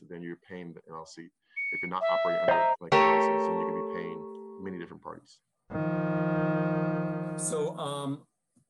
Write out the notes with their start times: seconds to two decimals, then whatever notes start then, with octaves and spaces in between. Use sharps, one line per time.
1.57 C#7
2.01 E5
2.48 C5 D#5 A#5
2.92 A3 G4 A4 A#4 C#5
5.71 D#3 F3